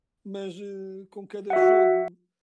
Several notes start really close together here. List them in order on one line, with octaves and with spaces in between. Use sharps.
F#5 E5 F#4